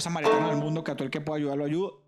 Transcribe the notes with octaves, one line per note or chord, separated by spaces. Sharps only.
F#3 A3 D#4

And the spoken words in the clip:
samaritano del mundo, que a todo el que pueda ayudar lo ayudo.